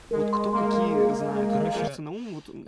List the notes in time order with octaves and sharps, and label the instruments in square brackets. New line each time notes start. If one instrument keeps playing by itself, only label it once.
[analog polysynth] G#3 [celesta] A#4
[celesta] C6
[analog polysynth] A#3 [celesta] C6
[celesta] A#4
G#4